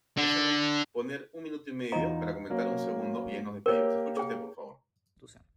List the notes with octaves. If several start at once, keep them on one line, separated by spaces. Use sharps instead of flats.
D3
E2 D#4 F4 D#5 A#5
F#3 A#3 C#4
A#3 G4 A#4 C#5 G7
G#4 G5